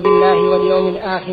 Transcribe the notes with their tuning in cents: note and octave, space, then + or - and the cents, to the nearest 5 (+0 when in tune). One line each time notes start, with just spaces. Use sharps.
G#4 +0 C6 -40